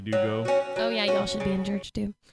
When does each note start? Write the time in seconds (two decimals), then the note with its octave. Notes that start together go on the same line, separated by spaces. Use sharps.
0.12 F#3
0.45 C#4 F#4
0.76 F#3
1.08 C#4 F#4
1.40 C#3